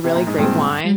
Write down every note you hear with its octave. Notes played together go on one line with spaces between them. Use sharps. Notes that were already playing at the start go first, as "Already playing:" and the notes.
C3
A#2
G#2
G2 A#2 G#3 C4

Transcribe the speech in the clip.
really great wine,